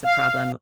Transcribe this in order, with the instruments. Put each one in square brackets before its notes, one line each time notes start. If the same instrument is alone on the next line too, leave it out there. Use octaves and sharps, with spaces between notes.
[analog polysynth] F5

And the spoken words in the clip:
the problem